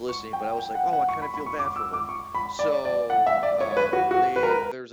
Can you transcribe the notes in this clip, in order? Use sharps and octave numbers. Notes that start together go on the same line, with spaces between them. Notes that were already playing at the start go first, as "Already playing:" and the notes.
C#6
G5
G5
F#5
F#5
C#6
B5
B5
C#6
D6
E6
D6
C#6
B5
D5
D5
F#5
E5
D5
C#5
C#5
B4
F#4
F#4
B4
A#4
B4